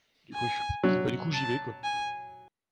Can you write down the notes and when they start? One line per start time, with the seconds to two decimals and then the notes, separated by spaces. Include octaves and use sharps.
0.34 G#5
0.83 F#3
1.34 A5
1.84 G#5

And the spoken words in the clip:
du cru. Bah, du coup, j'y vais, quoi.